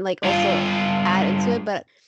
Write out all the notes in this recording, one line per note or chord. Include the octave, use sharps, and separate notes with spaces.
G2 F4